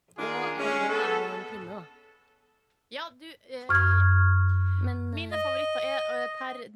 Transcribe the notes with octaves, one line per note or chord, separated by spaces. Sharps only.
D#3 A#3 D4 F4 G#4 A#4
G#3 C#4
B3 A4
F#2 C#6 F6 G#6
D#5